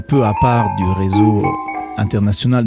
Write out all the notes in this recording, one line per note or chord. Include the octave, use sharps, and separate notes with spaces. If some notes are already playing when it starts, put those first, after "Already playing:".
Already playing: C#5
G#5
A#4
A5
A#5
C#5 G#5
A5
F#4 A5
D#4 G#5
F#4 G5
G5
G#4 F#5
F4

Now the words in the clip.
peu à part du réseau international